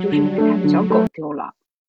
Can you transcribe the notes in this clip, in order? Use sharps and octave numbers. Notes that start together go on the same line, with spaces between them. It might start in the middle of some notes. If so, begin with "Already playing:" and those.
Already playing: F#3
D3
A3 D4
D3
A3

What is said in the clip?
就是因为她的小狗丢了。